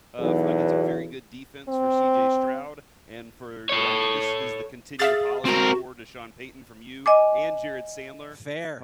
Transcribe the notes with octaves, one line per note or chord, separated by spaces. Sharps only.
B1 E2
C4
A4 C#5
G#4 E5 F5 A6
C4 F#4 A#4
D#5 G#5 D6